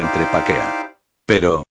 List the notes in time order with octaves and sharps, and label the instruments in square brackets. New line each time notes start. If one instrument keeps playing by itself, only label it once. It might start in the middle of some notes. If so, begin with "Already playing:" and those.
[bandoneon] D#4 E4 G4 C5 D5 F5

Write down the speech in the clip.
entre Paquea. Pero,